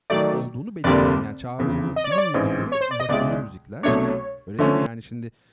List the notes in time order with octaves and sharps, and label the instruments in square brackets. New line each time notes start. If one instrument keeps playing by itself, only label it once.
[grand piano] D#3 F#3 A3 [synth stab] D5
[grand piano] F1 F2 D3 G3 A#3 [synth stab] D5
[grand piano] F1 E2 C#3
[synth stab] D#5
D5
C#5
D5
[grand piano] A1 G#2 E3 G#3 C4
[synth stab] C#5
C5
D5
D#5
[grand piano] C#2 B2 G#3 C#4 E4 [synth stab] D5
[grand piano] C2 B2 F#3 A3 D4 [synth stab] C#5
[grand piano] D3 F3 A3 C#4